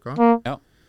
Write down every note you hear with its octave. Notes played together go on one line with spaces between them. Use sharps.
A#3